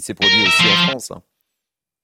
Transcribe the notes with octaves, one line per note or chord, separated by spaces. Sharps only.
A#4
E5
F3